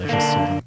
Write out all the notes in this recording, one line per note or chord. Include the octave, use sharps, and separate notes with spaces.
D3 A#3 D4